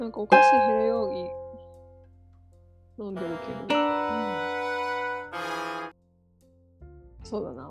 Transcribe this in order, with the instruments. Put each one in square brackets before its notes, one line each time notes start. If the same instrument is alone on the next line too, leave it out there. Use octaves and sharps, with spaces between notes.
[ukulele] C5 G#5
[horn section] C3 E3 A#3
[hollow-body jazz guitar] D4 [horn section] B4 F#5 [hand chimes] A#5 E6
[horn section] E3 F3 G#4